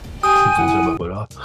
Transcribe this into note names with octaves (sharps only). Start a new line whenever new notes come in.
G4 G5 G#5 D#6
E4 F#5